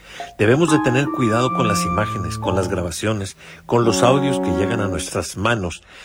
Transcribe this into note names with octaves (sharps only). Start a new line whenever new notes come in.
F5
D#4 G#5 C6 D#6
E4 D6
F3
A2
D4 D5 A5
F#3 C#4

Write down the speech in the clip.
Debemos de tener cuidado con las imágenes, con las grabaciones, con los audios que llegan a nuestras manos,